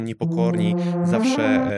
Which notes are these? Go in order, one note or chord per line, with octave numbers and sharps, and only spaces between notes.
E3
F3
A3
C4
D4
C4